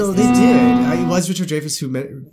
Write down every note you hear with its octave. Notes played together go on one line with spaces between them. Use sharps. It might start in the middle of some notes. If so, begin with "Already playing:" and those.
F2 B2 B3